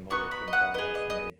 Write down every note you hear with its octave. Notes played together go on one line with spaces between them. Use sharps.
B3 D#4 F#4 C#6
B5
D#5
F#5
B3 G#4 D#5
D#5
D#5